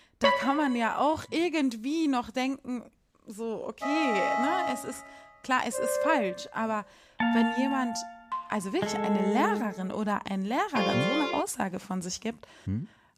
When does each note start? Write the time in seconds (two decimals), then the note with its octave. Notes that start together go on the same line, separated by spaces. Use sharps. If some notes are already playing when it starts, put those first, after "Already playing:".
0.24 C#5 B5 B6
3.81 C#4 D#5 E5
5.73 C5 D5
7.20 A#3 F5 A5
8.32 C6
8.82 G#3 A4
10.76 G3 F4 A4 C5 C#6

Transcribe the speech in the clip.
da kann man ja auch irgendwie noch denken, so, okay, ne, es ist, klar, es ist falsch, aber wenn jemand, also wirklich eine Lehrerin oder ein Lehrer Hm? dann so eine Aussage von sich gibt,